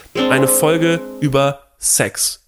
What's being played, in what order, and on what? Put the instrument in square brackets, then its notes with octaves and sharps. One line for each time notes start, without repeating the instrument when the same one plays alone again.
[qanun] G#3 C4 D4